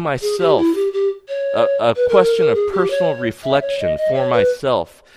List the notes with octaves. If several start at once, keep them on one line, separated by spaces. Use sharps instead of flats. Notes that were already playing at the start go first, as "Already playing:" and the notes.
G#4
G4
E4
G4
G4
C#5
B4
A#4
A#4
A#4
G#4
G4
C#5
E5
C#5
D#5
D#5
C#5
B4